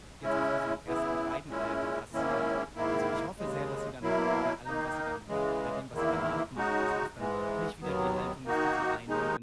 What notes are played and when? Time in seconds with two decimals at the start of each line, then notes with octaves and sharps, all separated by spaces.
0.23 C#3 G#3 C#4 E4
0.86 C#3 E3 B3 E4
1.49 A#2 G#3 C#4 E4
2.13 G#2 D#3 A#3 C#4 E4
2.75 G#2 D#3 A#3 E4
3.38 D#2 C#3 G#3
4.02 B2 F#3 A#3 E4
4.65 D#3 A#3 D#4
5.28 C#3 E3 G#3
5.92 E2 D#3 A#3 E4
6.55 C#3 G#3 D#4 F#4
7.18 G#2 E3 G#3
7.81 D#2 D#3 F#3 B3
8.45 D#3 A#3 D#4 F#4
9.08 D#2 D#3 G#3 D#4